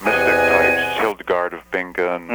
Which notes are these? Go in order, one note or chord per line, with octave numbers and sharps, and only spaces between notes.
E2 C3 D#5 F#5 G#5